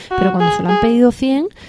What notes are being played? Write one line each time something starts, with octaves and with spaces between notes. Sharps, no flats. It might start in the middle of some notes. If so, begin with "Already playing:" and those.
F#4
G#4
G#4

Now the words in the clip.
Pero cuando se lo han pedido 100,